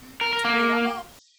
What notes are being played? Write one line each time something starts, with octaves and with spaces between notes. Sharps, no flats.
A#4
A#4
A#3